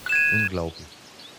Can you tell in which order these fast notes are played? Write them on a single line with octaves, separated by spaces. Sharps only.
F#6 E7 G#6 D#7